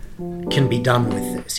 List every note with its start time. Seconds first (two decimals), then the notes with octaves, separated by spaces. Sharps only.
0.19 F3
0.47 A3 D4 G4 B4
0.75 B2
1.02 F#3 B3 D4 G4